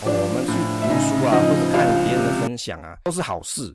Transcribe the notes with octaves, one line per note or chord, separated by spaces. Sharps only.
F3 D4 D5
A2
E5
C#3 D#4 D#5
F3 D#4 D#5
C#2 F4 F5
C3